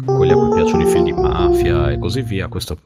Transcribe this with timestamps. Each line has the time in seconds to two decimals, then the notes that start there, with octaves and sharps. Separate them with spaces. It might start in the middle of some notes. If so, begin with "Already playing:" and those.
Already playing: C3
0.08 G4
0.30 A#3 G#4
0.52 A4
0.74 F3 G4
0.95 F4
1.18 B1 F#4
1.39 F4
1.62 A#2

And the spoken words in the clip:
quelli a cui piacciono i film di mafia e così via. Questo